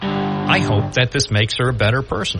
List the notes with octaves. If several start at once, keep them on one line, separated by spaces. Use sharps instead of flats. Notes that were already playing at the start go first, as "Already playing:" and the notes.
G2 D3